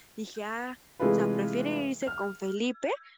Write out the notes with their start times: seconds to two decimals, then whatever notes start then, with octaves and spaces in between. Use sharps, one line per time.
1.00 C3 E3 G#3 A3 F4 B4
2.07 F6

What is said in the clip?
Dije, ah, o sea, prefiere irse con Felipe